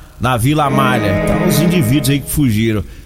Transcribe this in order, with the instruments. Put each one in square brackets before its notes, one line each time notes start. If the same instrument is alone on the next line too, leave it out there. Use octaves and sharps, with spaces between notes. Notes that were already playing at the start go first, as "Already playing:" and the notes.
[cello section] D3 E3 G#3 D#4